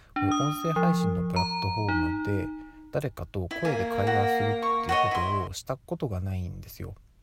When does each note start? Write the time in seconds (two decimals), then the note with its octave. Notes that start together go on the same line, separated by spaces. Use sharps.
0.16 D4
0.32 D#6
0.76 F3
1.36 A#5
1.89 D#4
3.51 E4
3.65 A#3 G#5
4.07 F#4
4.62 C#6
4.89 F#4 C#5 D#5
5.11 E4 C6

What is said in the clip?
こういう音声配信のプラットフォームで、誰かと声で会話するっていうことをしたことがないんですよ。